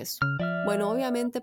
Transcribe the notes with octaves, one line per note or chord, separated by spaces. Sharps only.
C#3 F6
F3 D5 E5 F6